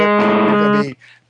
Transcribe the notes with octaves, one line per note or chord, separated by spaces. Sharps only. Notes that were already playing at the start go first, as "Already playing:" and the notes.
Already playing: G#3
A2